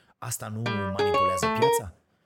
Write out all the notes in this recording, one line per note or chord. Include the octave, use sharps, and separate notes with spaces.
G3
G#4
C#5
A3
A#4